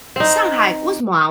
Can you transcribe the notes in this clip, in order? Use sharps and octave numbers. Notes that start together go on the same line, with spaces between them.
C4 D#4